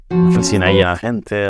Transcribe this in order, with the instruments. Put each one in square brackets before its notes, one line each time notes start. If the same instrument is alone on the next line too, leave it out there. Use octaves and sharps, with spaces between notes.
[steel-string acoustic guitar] F3 [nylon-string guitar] F#4
[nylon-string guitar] C#4
B4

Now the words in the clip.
¿Una oficina ahí a la gente?